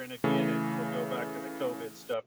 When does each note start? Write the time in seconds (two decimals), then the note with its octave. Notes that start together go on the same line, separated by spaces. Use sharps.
0.24 C#3 E3 A3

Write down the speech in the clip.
And again, it will go back to the COVID stuff.